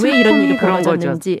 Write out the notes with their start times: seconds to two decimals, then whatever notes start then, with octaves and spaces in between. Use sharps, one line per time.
0.11 E5
0.44 E5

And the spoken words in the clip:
왜 이런 일이 벌어졌는지.